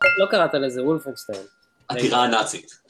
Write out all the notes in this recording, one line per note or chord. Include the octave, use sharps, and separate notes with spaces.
F6 C7 E7